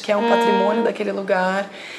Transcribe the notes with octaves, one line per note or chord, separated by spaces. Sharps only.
A#3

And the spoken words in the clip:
que é um patrimônio daquele lugar